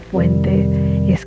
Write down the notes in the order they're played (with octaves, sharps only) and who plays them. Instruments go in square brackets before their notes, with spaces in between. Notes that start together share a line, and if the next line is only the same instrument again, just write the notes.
[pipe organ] F2 C3 D#3 G3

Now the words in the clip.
fuente, es